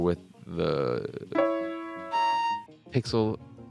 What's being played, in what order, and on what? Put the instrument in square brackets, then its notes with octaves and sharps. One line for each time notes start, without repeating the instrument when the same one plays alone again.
[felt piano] E4 C#5
[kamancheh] A#5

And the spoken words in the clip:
with the pixel